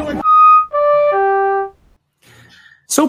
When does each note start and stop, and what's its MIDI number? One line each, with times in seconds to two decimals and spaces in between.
0.21 0.57 87
0.72 1.11 74
1.11 1.61 67